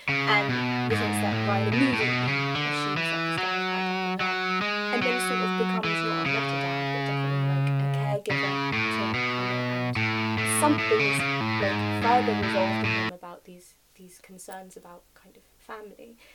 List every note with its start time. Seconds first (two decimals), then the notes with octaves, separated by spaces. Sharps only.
0.09 C#3
0.49 B2
0.91 G#2
1.32 A2
1.73 B2
1.93 A2
2.00 B2
2.28 C#3
2.55 D3
2.97 E3
3.38 F#3
4.21 F#3
4.61 G#3
5.02 F#3
5.84 E3
6.26 C#3
8.31 C#3
8.73 A2
9.14 B2
9.96 A2
10.38 A2
10.79 A2
10.99 C#3
11.20 C#3
11.41 A2
11.61 G#2
12.02 G#2
12.43 A2
12.85 A2